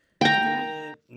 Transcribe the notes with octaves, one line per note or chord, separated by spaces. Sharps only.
G5 A#5